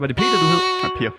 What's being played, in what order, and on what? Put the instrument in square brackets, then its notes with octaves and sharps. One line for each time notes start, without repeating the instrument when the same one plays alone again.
[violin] F#4